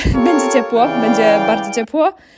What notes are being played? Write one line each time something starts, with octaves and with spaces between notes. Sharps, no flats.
F4 G4 A4 A#4 C#5
C#3 E3 D5 F5 G5